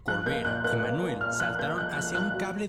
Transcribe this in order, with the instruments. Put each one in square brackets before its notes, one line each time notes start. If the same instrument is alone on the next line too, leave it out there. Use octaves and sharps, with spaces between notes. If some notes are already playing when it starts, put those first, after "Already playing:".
[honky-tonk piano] F3 F#6
A#3 G6
A#2 F#6
A#3 F#6
A#3
A#3
A#2 F6
F3 F#6
A#3 G6
F3 F#6
F3 F#6
F3 F#6
F#3